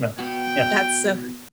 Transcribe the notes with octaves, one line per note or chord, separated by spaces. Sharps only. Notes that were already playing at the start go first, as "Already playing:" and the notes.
B3 F#4 G5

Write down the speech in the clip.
know, yeah. That's so